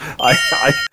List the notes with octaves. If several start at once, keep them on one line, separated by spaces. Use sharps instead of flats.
F6 A#6 C#7 F7 G7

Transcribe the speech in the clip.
ein, ein,